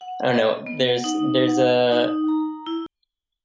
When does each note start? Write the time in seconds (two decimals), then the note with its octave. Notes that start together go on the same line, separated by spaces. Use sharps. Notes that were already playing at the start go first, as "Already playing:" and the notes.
0.01 F#5
0.34 D#5
0.66 B3
0.88 F#5
1.04 D#4
1.48 F#5
1.92 D#4
2.28 A#5
2.67 E4